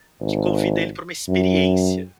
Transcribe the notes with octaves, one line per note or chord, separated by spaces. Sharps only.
G#1
F#2